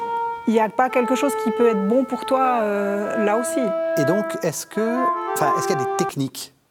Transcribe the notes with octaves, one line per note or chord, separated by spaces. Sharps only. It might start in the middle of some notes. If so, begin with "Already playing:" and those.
Already playing: A#4
A4
A4
D4
E4
E4
E4
E4
F4
A4
G4
F4
G4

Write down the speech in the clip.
il n'y a pas quelque chose qui peut être bon pour toi là aussi. Et donc, est-ce que, enfin, est-ce qu'il y a des techniques